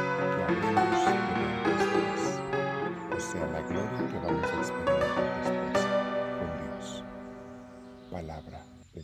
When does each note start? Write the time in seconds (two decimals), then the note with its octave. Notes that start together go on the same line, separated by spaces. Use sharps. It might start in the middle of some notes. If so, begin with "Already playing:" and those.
Already playing: C#3 F#3 B4
0.18 C#3 F#3
0.48 A2 F3
0.62 A4
0.77 A2 F3 F#4
0.92 F4
1.07 A#2 G3 F#4
1.35 A#2 G3
1.65 A2 E3 G3 G#4
1.80 G4
1.94 A2 E3 G3 G4
2.23 C#3 F#3
2.53 C#3 F#3 G#4
2.81 A2 F3
3.11 A2 F3 B4
3.40 B2 F#3
3.70 B2 F#3
3.99 C3 E3 G3
4.28 C3 E3 G3 A#4
4.43 B4
4.57 B2 F#3
4.86 B2 F#3 C#5
5.01 D5
5.16 B2 F#3
5.45 B2 F#3
5.74 B2 G3 D5